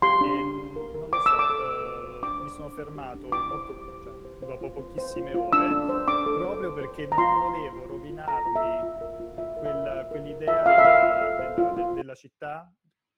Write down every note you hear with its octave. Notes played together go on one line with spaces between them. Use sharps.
G4 C6
D4
D4
G4
A#4
A#4
C5 D6
E6
A4
D6
A4
A4
C5
C5
D4 D6
C5
D4
D4
G4
D4
E4 D6
C5
G4
C5
G4
C5
C5
F4
C5
C5
F4
F4
D4 E6
D4
C5
D4 D6
A4
C5
C5
C5
C5
A#5
F4 C6
C5
C5
F4
F4
F4
A4 A#5
F4
E5
F4
F4
A#4
F4
F4 E5
A#4
E5
A#4
F4
A#4
A#4
F4 E5
F4 F5
E5
A#4 F5
F4
A4
C5
F4
F4